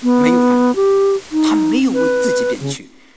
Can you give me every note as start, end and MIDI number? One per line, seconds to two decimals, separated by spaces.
0.03 0.74 59
0.76 1.16 67
1.32 1.77 63
1.93 2.52 71
2.60 2.71 49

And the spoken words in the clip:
没有反驳。他没有为自己辩屈，